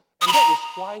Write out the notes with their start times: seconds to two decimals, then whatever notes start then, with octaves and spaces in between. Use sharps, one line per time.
0.22 D#6
0.27 B5
0.33 A#5